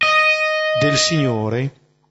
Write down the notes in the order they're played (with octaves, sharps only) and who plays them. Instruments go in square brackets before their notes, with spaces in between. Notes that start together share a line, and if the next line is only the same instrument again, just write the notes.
[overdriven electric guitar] D#5